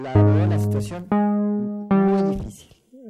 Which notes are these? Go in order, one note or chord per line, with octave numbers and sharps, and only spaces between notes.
G#2
G#3
G3